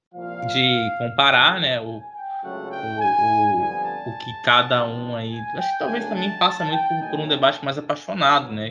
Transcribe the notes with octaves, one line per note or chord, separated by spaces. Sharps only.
C2 A#2 F3 F5
F#2 C#3 F3 A3 G5
A5
G#5
G5
C#2 C#3 F#3 A3 D4 F#5
G5
G#5
F2 D3 G3 B3 G#5
A5
G#2 E3 G3 C4 D#4
G#5
G5
C#3 F#3 A3 D4 G#5
A5
A5
G5
A2 F#3 A#3 D#4 G#5
A5
G#5
F#2 D3 F#3 B3